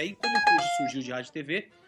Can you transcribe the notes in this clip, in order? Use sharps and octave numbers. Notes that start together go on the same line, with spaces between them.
G#5
G#5
G#5
F5